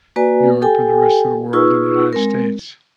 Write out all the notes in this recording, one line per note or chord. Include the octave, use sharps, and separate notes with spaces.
A#3 F#4 B4 D5 G#5
G4 A4 G5 G#5
D#4 F4 G#4 B4 C#6 E6
G#3 C4 A#4